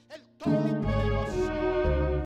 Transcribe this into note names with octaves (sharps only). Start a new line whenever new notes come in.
D3 G#3 A3 D#4
G#1 G#4 C#5
E1 D#4 F#4
C#2 D3 C5